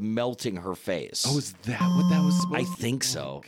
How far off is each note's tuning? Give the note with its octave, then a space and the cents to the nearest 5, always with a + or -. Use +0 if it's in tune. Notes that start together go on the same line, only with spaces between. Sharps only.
F3 +45 C6 +15